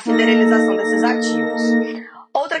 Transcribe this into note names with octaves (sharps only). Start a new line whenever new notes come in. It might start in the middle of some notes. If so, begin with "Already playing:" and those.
A#3 D#4 A4 A#6